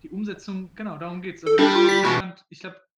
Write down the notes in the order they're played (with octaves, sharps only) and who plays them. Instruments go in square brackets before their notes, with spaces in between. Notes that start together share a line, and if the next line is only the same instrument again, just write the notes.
[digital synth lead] A4
[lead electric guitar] G3 [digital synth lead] D4
[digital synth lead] F4
B6
[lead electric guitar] B2 E3 [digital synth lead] F#4